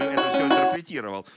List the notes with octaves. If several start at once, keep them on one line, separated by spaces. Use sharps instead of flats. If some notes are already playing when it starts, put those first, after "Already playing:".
C#4
F#4 C#5
C#4
F#4 C#5